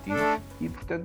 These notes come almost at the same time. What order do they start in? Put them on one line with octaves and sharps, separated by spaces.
D4 A4 A3